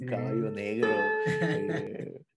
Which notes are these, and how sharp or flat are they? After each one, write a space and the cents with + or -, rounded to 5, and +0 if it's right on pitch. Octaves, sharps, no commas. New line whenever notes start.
A4 +25
A4 -30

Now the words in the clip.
caballo negro eh,